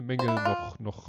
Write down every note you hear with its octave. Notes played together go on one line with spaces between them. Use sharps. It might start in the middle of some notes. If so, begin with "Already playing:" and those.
C5
E4
D4
F4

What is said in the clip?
Menge noch, noch